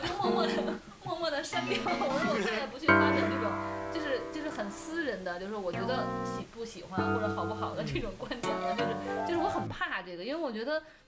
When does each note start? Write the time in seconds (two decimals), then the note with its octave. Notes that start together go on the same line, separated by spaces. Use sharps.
0.24 F#3 G#3 A#3
1.53 B2 B3 C4 A5 C7 F#7
1.67 A3 A#4 C#5 E7
1.88 F3 A#3 B3 C#5 G#5 C#7
2.10 D3 F#3 B3 D#4 A5
2.22 B2 F#3 G#4 F6 B6
2.88 G2 E4 C6 F6 G6 C#7
5.73 B1 A#3
5.93 C4
6.98 G2 E4 A4 F#5 D#6 F6
8.43 F#3 A3 C#4 E4 A4
8.61 C#5 F5 A#6 D7
8.78 G2 D3 F#3 F#4 D5
9.05 G4 A4 B4
9.17 E5 F5 A5
9.35 G5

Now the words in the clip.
就默默的默默的删掉，我说我再也不去发表这种就是就是很私人的，就是我觉得喜不喜欢或者好不好的这种观点了，就是就是我很怕这个，因为我觉得